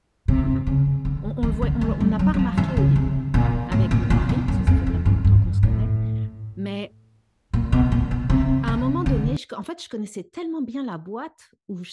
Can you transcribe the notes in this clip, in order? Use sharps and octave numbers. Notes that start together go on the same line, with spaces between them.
C3
C#3
D3
D#3
D3
G#3
G3
F#3
F#3
F3
E3
C#3
C3
A#2
A2
A#2
A#2
B2
F#2
F2
F2
G2
G2
A2
A#2
B2
A#2
B2
C3
C3
D3